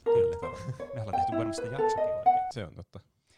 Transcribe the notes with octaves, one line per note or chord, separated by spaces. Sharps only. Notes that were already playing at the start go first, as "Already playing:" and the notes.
A#4
C5
C#5
G5
E4
B4
A4
D#5
F#5